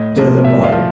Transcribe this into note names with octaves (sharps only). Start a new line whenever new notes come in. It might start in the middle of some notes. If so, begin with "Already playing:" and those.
Already playing: A2 D#5
F3 A#3
A2 E5
F5
F3